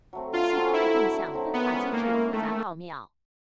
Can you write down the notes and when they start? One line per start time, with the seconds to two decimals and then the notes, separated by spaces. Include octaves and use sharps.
0.13 F#3 A3 C4
0.33 D3 F4
0.52 F#3 A3 C4
0.72 D3 E4
0.93 F#3 A3 C4
1.13 D3
1.34 F#3 A3 C4
1.54 D#3 B3
1.73 G#3 C#4 E4
1.93 D#3 A#3
2.13 G#3 C#4 E4
2.33 D#3 A3